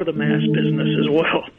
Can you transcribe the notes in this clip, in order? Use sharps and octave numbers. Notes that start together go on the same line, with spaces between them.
D#3 A3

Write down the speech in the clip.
of the mass business as well.